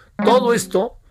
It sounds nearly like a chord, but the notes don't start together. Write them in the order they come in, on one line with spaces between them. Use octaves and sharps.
G#3 F#3 F#4 C4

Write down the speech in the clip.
todo esto